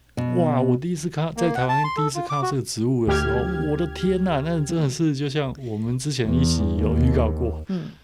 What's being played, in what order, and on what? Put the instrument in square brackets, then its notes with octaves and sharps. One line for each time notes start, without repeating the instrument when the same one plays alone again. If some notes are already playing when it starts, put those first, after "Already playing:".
[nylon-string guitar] B2
[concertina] A#3
F#5
A5
C6
A4
F4
D6
F#4
[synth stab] D2 G4 F6 G#6
[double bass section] E2
D#2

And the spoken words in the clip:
哇！我第一次看在台湾第一次看到这个植物的时候，嗯、我的天呐，那真的是就像我们之前一起有预告过，嗯，